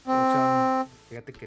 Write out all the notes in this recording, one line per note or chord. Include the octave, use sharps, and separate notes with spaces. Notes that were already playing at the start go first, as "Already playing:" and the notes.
C4